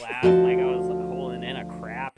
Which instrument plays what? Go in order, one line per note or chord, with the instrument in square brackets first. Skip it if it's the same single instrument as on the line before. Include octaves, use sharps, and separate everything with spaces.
[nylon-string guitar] D2 F3 F#4 C#5 D#5 A5